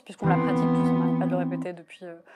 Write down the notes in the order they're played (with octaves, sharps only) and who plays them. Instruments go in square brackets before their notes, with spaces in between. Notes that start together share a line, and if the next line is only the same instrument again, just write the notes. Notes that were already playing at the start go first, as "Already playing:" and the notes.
[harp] E3 C4 [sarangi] B3